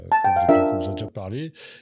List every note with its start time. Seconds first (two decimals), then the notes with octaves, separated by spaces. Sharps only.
0.12 A5
0.24 G5
0.36 F5
0.49 D4 F4 A#4 E5